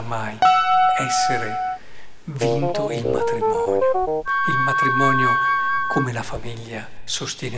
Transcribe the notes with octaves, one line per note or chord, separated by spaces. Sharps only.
F#5 E6
A#2
F3
G#3
A#2
C2
A#4
A4
A#4
G2
C5
F#4
D#3
C#6 G6